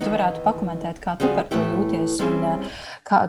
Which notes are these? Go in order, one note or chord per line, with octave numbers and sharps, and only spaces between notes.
D#3 E3 B3 D#4
C#3 F3 G3 F#4 G#4
A2 E3 A3 B3 E4 G4
G3 C4 C#4 E4 G#4